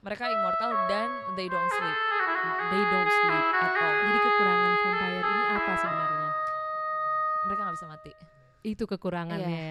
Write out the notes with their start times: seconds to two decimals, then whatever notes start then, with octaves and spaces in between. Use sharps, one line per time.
0.25 E5
0.72 C#5
1.49 C5
1.72 G#4
1.80 A4
2.12 G#4
2.20 F#4
2.27 E4
2.35 F#4
2.59 G#4
3.05 G#4
3.29 E4
3.53 F#4
3.76 G#4
4.93 A4
5.24 G#4
5.56 E4
5.87 D#5